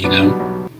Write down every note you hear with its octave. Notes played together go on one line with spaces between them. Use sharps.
B1 B3 D4
B2 G3
B1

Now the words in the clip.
you know.